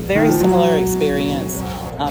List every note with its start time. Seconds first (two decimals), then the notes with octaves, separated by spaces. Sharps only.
0.15 D#3
0.28 F3
0.40 F#3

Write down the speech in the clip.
very similar experience. Uh,